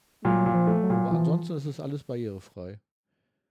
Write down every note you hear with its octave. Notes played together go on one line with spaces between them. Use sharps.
A#2 F#3
A#2
F3
A3
F#3
A#2
E3 F3